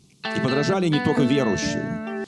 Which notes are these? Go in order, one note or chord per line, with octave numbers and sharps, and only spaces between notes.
A3 G4
A3
G3
B3
A3 B3
D4
G4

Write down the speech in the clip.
И подражали не только верующие,